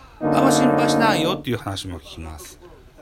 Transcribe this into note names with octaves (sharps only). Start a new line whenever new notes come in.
F#2 D3 A#3 B3 C#4 D#4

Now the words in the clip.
あんま心配しないよっていう話も聞きます。